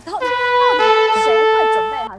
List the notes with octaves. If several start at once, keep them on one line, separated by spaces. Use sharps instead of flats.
B4
A4
A4